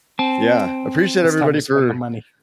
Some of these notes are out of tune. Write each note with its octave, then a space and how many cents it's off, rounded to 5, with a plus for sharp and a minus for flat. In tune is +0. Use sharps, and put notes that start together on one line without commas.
C4 +0 A5 -30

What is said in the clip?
Yeah, appreciate it's everybody for money.